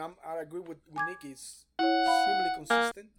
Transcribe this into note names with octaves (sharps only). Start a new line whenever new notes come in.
G#5 D6 G#6
E4 C#5 F#5
F5 B5
A#3 G#5